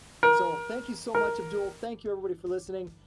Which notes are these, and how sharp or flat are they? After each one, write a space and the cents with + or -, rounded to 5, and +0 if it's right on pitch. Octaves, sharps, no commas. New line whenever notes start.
A#4 +25
A#4 +5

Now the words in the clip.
So thank you so much, Abdul. Thank you, everybody, for listening.